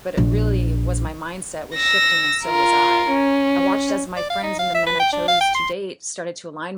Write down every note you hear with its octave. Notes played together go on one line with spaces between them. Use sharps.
A#1
E6 A#6
F4 A#4
C#4
D5
F5
D#4
F5
E5
B4
G5
D4
F5
G5
C6